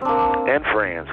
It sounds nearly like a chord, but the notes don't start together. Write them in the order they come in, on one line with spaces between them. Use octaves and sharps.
C4 D4 A#3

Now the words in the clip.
and friends.